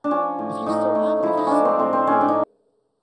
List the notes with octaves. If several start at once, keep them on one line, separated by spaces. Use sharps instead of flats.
D4
F3 C#4
A2
A2 D#4
A2
F3 E4
D#4
G#3 C#4 D4
C4
A2 C4
C4
A2 C#4
D4
D#4